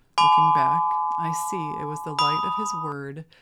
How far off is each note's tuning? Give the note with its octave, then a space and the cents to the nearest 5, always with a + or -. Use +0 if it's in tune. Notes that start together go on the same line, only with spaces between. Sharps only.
G#5 +40 B5 +45 D6 +0
B5 +0 D#6 +0